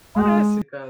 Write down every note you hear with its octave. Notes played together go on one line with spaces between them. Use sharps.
G#3